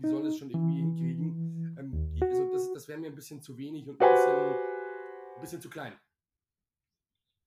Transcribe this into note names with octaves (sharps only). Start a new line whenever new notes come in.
D#4
E3
D#2
F#4
F#4 G4 B4 C5 F#5 G#5